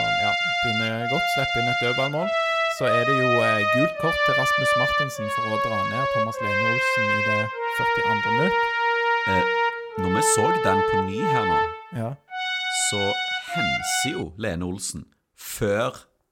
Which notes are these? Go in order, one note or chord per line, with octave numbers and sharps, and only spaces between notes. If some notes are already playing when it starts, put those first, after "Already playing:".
Already playing: F5
F5
E5
D#5
D5
C#5
C5
A#4
A4
A4
F#5
F5
F#5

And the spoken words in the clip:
ja, begynner godt. Slipper inn et dødballmål. Så er det jo eh, gult kort til Rasmus Martinsen for å dra ned Thomas Lene Olsen i det 42. minutt. Eh, når vi så den på ny her nå, Ja. så henser jo Lene Olsen før